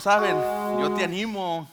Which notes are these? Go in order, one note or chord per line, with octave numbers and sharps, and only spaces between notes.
G#3 F#4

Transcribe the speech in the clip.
saben, yo te animo